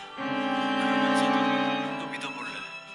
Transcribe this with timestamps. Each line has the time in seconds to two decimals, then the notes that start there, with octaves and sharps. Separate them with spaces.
0.16 D3 G#3 C4 C#4 G5